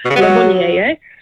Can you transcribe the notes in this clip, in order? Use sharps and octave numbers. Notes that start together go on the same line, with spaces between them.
B2
C#3
B3
F#3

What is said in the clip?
lebo nie je.